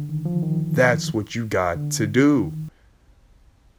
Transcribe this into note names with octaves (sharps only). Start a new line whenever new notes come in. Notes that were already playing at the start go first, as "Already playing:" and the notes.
Already playing: D3
D#3
F3
D#3
D3
D#3